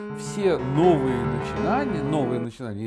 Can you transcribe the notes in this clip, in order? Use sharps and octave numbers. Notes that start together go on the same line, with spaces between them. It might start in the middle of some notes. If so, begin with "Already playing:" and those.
Already playing: G#3
D3
D3
D2
D2 F#3
D2
G3
D3
D2
D3
D2
C3 G#3
C3
C2
C3
E3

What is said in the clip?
все новые начинания, новые начинания,